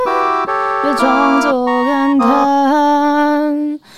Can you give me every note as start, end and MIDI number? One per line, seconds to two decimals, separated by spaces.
0.06 0.44 64
0.06 0.44 66
0.06 0.44 67
0.06 0.44 86
0.06 0.44 88
0.47 0.98 67
0.47 0.98 69
0.47 0.98 73
0.99 1.50 58
0.99 1.50 64
0.99 1.50 86
0.99 1.50 89
1.67 2.12 82
1.67 2.12 85
2.19 2.44 58
2.19 2.44 60
2.19 2.44 87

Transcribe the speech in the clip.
别装作感叹。